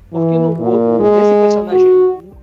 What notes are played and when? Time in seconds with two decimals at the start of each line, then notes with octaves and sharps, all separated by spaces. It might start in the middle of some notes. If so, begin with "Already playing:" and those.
0.13 E3
0.60 A#2
0.99 G#3
1.72 F#4